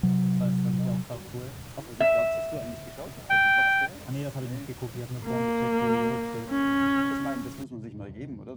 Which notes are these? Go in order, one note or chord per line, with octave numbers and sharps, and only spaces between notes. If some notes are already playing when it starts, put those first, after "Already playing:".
C3 F#3
E5
G5
A#3
C#4